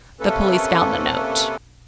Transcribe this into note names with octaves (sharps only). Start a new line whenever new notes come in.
C3 A#3 C#4 A4 B4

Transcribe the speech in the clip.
the police found the note.